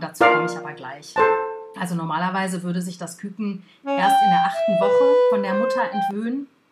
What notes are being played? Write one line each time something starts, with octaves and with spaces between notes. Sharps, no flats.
F4 A#4 D5 F5
A4 C5 A5
C#4
G5
E5
B4
C5
G5